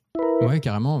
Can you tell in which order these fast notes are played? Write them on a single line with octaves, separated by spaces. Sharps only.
E4 B4 A#4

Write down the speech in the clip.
Ouais, carrément.